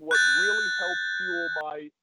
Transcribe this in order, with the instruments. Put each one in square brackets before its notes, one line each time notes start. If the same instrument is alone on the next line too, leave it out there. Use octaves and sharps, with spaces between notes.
[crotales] F#6 G6 A6